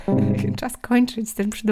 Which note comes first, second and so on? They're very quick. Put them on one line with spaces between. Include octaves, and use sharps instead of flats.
G3 C3 G#2